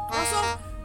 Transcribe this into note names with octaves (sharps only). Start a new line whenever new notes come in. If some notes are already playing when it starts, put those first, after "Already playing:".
Already playing: G#5
A#3
A#3